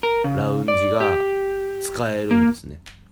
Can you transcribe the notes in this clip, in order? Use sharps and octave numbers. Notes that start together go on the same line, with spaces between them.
A#4
C#3
D5
G4
A#3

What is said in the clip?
ラウンジが使えるんですね。